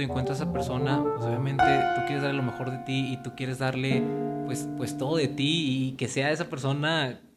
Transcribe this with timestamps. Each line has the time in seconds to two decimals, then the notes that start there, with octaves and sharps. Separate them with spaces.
0.08 E2
0.23 G4
0.38 F3
0.52 D#2
0.65 B2
0.77 D3
0.89 D4
1.04 A4
1.19 A#2
1.59 F4 F#5
3.90 D3 A#3 G#4 E5 F5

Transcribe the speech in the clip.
y encuentras a esa persona, pues obviamente tú quieres darle lo mejor de ti y tú quieres darle pues, pues todo de ti y que sea esa persona